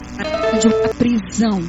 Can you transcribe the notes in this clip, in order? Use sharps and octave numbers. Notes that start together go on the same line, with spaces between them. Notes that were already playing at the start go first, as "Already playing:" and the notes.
D#4
E5
A4